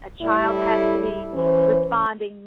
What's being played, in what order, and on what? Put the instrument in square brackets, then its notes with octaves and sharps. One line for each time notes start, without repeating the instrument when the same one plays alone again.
[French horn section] A2 G3 E4
E3 C#4 C5